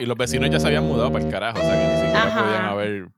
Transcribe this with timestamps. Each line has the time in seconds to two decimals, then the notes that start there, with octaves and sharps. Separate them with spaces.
0.21 D#2
1.55 D#2 E3 E5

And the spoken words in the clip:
Y los vecinos ya se habían mudado para el carajo, o sea que ni siquiera Ajá. podían haber.